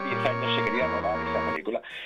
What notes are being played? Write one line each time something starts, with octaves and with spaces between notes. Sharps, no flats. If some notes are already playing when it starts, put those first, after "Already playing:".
Already playing: G3 C#5
A#2
A#3
B4
E2 C#5
C#5
A#3
C#5